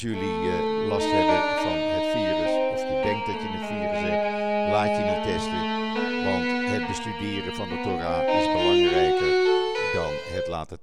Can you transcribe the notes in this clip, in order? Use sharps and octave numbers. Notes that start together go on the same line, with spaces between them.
A3
D#4
D4
D#4
C4
C4
A#3
A3
G#3
G#3
G#3
A3
B3
A#3
B3
C4
D#4
F4
F#4
F#4
A4
B4
C5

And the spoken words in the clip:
jullie last hebben van het virus, of je denkt dat je het virus hebt, laat je niet testen. Want het bestuderen van de Torah is belangrijker dan het laten